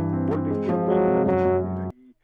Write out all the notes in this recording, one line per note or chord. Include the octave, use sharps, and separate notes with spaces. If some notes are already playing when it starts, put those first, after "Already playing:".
Already playing: G2 E3
C4
C4
G#3
F3
F#3 G#3
C3
F#2 F#3
F#2
F#3